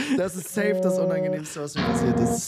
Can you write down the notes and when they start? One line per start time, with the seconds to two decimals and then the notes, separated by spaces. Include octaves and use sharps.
0.53 F#3
1.78 B1 E2 A#3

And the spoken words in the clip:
Das ist safe das Unangenehmste, was mir passiert ist.